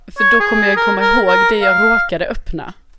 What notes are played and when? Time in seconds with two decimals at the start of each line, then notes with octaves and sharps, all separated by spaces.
0.18 C#5
0.40 G#4
0.76 A#4
1.00 A#4
1.27 A#4
1.62 F5